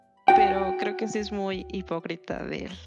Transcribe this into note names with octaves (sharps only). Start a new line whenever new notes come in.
F#4 G5